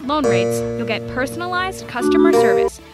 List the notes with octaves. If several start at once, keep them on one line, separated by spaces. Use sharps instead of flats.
A#2
A3 D4 F#4
A#3 G4 B5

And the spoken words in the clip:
loan rates, you'll get personalized customer service